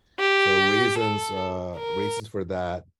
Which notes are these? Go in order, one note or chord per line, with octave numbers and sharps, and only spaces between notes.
G4
A4
A#4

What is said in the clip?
So reasons uh, reasons for that